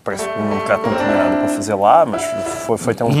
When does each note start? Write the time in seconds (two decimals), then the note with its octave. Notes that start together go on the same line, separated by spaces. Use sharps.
0.11 G3
0.19 A3
0.40 G3
0.51 A3
0.84 A#3
0.92 C4
1.00 D4
1.08 E4
1.16 D4
2.13 E4
2.46 E4